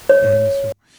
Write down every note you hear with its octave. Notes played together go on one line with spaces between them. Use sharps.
C#5